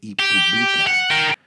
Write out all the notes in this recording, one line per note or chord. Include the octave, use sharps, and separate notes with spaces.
G4
F#5
A#4 G5